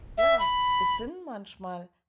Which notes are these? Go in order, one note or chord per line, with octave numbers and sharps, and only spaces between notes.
E5
B5